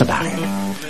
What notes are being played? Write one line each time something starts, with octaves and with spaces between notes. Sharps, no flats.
E3
G2
F#2
E3
G2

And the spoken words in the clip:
about.